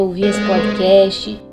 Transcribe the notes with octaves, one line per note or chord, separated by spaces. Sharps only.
G#3 B3
B3
A3
B3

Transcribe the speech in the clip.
ouvir esse podcast,